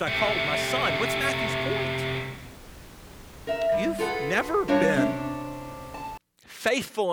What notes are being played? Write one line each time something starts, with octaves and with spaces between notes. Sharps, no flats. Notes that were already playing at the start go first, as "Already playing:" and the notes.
C3 A3
A#4 E5
G3
F4 G#4 A4 B4 F#5
G3 D4 F#4 A#4 C#5 F5
C3 C#4 D4
A5